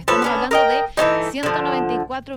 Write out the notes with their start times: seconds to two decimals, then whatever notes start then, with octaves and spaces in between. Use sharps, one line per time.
0.08 F3 A4 B4 C#5
0.22 B3 C#4 D4
0.51 A#4 D#5 G5
0.97 E3 A3 C#4 D#4
1.43 D3 F3